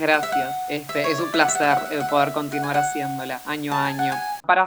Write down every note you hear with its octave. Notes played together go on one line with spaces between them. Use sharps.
F#5
E5
F#5
E5
C#5
D5
E5
F#5
E5
F#5
E5
F#5
E5
F#5
E5
F#5
E5
F#5
G#5
F#5
A5
G#5
F#5
G#5